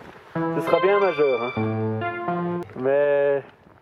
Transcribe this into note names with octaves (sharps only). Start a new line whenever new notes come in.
E3
C5
D6
A2
F4
F3